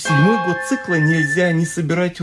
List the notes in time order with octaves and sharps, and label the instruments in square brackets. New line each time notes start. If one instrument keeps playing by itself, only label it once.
[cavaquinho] C5 G#5 C#6
[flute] A6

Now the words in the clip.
седьмой год цикла нельзя не собирать